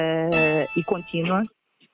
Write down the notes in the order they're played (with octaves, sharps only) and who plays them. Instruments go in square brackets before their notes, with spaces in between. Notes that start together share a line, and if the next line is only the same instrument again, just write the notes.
[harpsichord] E5 A5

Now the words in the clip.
e contínua